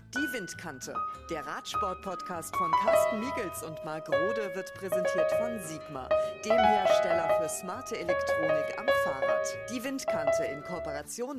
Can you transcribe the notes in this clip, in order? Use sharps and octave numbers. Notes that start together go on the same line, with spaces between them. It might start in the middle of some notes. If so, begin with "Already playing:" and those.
F#6
D#6
D#6
C#6
B5
E5
D#5
C#5
D#5
C#5
D#5
D#5
D#5
E5
F#5
G#5
E5
D#5
E5
D#5
C#5
C#5
C#5
D#5
C#5
C#5
C#5
D#5
E5
E5